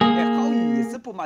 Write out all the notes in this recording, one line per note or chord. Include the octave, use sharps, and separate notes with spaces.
A#3 G#4